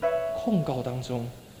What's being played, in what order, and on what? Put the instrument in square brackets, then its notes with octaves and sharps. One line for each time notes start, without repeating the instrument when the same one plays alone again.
[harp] B4 C#5 E5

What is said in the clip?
控告当中，